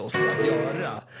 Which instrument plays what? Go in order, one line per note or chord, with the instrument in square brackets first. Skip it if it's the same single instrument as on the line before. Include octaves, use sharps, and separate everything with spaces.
[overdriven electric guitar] D2 A#3 [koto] F#4 [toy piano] B4 D6
[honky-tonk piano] E4 A#4 [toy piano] A4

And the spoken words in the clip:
oss att göra